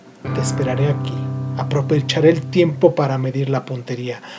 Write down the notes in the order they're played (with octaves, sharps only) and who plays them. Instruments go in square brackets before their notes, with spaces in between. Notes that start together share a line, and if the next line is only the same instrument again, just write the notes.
[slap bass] G2 C3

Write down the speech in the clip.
Te esperaré aquí. Aprovecharé el tiempo para medir la puntería,